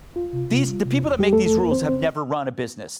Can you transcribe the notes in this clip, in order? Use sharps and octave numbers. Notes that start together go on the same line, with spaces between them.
E2 F4
C3
C3
G3
C3
E2
F2 G3 G4
F2 A3 A4
A3 A4
F2 A#3 A#4
E3 C4 C5
F2 C4 C5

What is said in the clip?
these the people that make these rules have never run a business.